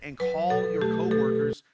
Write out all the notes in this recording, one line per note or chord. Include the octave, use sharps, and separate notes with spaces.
F#3 B4
B2 A4
A3 G4
B2 A4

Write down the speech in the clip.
and call your coworkers